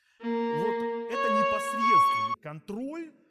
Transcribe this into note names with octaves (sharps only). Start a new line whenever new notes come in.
A#3
C#5
C#6